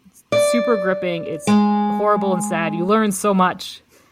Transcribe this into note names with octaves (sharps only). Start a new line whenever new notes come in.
D5
G#3